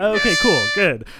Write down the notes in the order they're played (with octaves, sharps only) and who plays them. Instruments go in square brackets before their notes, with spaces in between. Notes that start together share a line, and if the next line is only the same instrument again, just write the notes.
[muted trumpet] D5